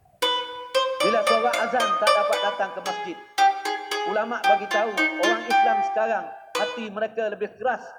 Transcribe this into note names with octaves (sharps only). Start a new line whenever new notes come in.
B4
C5
D5
D5
F5
D#5
D5
B4
G#4
G4
G#4
G#4
G4
F4
D#4
F4
G4
B4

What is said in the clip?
Bila seorang azan tak dapat datang ke masjid. Ulama bagi tahu orang Islam sekarang hati mereka lebih keras